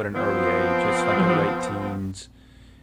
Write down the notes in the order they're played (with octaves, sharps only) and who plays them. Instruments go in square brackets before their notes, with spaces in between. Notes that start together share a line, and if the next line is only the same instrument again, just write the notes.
[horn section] F3 B3 C4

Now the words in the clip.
at an early age. It's like a Mhm. late teens,